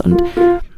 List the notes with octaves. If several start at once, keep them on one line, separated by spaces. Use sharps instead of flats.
F4
F4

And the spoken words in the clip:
Und